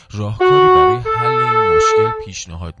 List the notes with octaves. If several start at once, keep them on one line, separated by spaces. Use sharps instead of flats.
F#4
A4